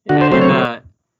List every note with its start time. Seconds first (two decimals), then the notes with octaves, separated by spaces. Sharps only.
0.09 D3 F#4
0.21 C5
0.32 F#3 A3 C4 C5
0.42 C#5